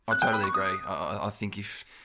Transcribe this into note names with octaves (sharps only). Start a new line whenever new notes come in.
F#6
G5
B5
C#6
D#6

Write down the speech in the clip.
I totally agree. I, I think if